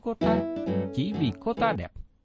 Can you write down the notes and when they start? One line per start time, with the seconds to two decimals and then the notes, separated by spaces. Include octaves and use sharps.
0.21 E2 C#3 F#3 E4
0.56 D4
0.66 G2 F#3 A3 C#4
1.11 F#2 D3 F#3 A3
1.57 C#3 E3 A3